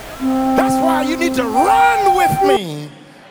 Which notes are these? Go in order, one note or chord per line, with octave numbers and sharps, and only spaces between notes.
C4
G5
G4